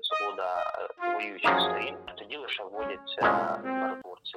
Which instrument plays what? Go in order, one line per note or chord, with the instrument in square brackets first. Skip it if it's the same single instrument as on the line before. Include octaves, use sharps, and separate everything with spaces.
[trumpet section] D#5
D#5
F4
[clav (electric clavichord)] F#2 F3 A#3 D#4 [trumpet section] G#4
[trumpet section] C#4
[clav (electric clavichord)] C2 A#2 G#3 C#4
[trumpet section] C4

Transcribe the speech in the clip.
згода е, воюючих сторін. Тоді лише вводяться миротворці